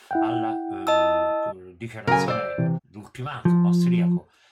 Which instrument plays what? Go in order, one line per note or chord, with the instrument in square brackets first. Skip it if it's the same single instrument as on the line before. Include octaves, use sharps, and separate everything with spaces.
[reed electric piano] E4 F#5 G5
[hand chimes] D#5 A5 E6
[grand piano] C#3 F#3 [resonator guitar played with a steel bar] A#4 G#5
[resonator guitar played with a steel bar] C5 D5 [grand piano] E6
[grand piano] C3 [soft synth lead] E3
[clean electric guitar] F3